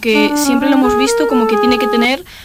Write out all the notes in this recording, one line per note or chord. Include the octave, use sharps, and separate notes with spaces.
D4
D4
C#4
D4
G#4
A#4
A4
G#4
G#4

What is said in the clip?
que siempre lo hemos visto como que tiene que tener